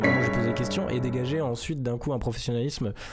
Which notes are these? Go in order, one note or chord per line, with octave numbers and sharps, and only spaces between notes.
F#1 G2 C#5 B6